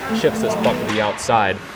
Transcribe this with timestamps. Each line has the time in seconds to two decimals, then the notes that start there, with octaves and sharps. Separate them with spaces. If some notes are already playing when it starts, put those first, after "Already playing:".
0.09 D#2 A3
0.34 A3
0.45 D#3 F#3
0.52 G#3
0.58 A3
0.71 B3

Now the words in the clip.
Shifts this puck to the outside